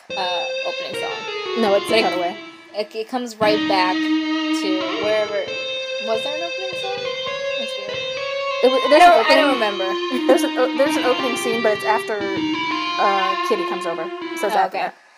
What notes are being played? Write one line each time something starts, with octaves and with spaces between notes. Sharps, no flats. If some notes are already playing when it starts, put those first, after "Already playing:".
C5
A#4
A4
G#4
F#4
F4
E4
D4
D#4
E4
A#4
A4
C5
C5
C5
B4
B4
C5
C#5
C5
B4
C5
C#5
C5
B4
A4
G#4
F#4
F4
D#4
D4
D#4
E4
F4
G4
G4
G4
G4
E4
D#4
E4
F4
E4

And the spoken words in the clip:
uh, opening song. No, it's a but it- cutaway. It, it comes right back to wherever. Was there an opening song? That's weird. It, I don't, I don't remember. there's an o- there's an opening scene, but it's after uh, Kitty comes over. So Oh, okay.